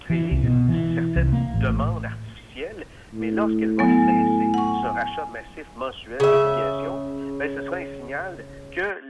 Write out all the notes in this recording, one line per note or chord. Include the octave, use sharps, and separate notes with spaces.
E3
C2
B2
E3
C2
A#3
A1
A2
F#3 B3 G#5
F#5 C#6
C#3 E5